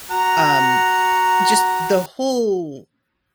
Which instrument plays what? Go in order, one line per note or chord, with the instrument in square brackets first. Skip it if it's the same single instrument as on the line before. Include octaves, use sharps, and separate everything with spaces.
[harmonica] F#4 F#5 A#5